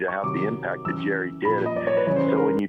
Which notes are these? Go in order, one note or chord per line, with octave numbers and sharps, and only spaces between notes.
C#6
C3 D#3 F#3 D6
C#3 E3 E6
A#2 F3 B5
D#5
D5
C#5
B4
C#3 E3 C#5
C5
B4
A#4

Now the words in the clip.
to have the impact that Jerry did. And so when you